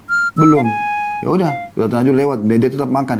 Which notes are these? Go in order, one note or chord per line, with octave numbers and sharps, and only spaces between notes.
F6
E6
F5
G#5
F5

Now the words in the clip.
Belum. Ya udah, sudah terlanjur lewat, dia tetap makan.